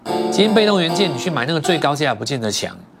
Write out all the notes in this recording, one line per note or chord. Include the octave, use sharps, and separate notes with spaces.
A2 D3 F3 F#3
D3 G3
E3 F3 A#3 C4
F4 G4 F#5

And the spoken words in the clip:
今天被动元件你去买那个最高价不见得强，